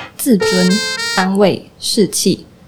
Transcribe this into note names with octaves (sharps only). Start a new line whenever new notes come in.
A4 A#4
C5
A#4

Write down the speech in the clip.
自尊、安慰、士气、